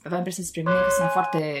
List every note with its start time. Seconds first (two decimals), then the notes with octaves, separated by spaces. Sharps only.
0.66 C#5 C6 D6 F#6
1.01 G#5